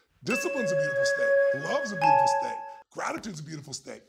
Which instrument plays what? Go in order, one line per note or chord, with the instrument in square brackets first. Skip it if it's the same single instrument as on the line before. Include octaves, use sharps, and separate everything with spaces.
[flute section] C#5 G#6 [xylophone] E7
[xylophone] G#5 A5